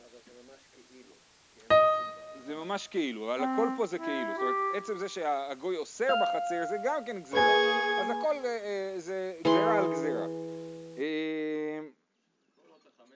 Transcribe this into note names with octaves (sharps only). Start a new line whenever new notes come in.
D#5
C4
E4
G4
F5
A#3 G#4 B4 G#5 C#6 G#6
E3 G#4 C6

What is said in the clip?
אבל זה ממש כאילו. זה ממש כאילו, אבל הכל פה זה כאילו, זאת אומרת עצם זה שהגוי אוסר בחצר זה גם כן גזירה, אז הכל אה, אה, זה גזירה על גזירה. אה,